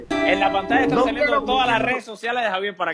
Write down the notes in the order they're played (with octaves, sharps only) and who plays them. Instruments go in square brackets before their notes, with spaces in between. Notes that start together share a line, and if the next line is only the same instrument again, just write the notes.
[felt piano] D4 [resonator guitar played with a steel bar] E4 G4
[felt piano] C#4 D4 A#4
C3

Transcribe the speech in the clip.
en la pantalla están No saliendo quiero- todas no las redes sociales de Javier para